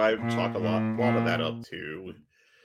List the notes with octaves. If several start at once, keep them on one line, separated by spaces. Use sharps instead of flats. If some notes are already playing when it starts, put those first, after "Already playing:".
A#2
A2
A#2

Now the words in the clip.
I chalk a lot, a lot of that up to